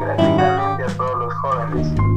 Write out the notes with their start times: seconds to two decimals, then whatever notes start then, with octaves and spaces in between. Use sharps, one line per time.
0.18 F#2 D#3 G3 E4
0.38 F#4
0.58 G4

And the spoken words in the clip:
gratuitamente a todos los jóvenes.